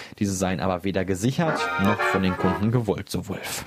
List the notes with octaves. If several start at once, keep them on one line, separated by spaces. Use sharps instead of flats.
F#3 G#3 A#3 C#4 D4
F2 A#4 F5 G5 D#6
G3 A#3 F4 G5 D#6
F#4 A4 D5 F5 G5 G#5
C#4 A4
F#3 E4 G#4